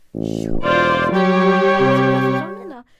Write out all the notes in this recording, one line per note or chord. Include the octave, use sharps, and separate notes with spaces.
A1
E1 F4 C5 D5
F#3 G3 G4 C#5
C3